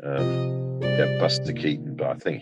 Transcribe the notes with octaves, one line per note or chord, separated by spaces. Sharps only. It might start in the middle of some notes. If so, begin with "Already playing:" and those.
C3 F3 C4 D#5
C3 G3 C4 F4 G#4 D5
D#3 A#3 F4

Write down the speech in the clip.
um, yeah, Buster Keaton. But I think